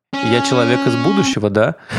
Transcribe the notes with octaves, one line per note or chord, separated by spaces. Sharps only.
C#4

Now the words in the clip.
я человек из будущего, да?